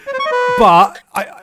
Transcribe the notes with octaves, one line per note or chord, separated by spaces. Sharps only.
C#5
C5
C#6
D#5
B4